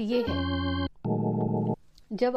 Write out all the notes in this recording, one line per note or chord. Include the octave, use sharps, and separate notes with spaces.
A#4
F2 C#4 C6 G6
A#2 D#3 F#3 G#3 A3